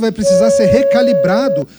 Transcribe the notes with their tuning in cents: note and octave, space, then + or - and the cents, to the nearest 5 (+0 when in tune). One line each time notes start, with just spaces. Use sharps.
C#5 +5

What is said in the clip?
vai precisar ser recalibrado,